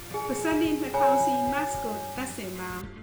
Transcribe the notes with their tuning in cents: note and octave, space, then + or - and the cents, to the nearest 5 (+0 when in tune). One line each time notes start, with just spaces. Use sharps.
G#4 +0 G#5 +20
C#5 +0 G#5 +0 B5 -35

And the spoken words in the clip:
ပါစက်နဲ့နှာခေါင်းစီ mask ကိုတပ်ဆင်ပါ။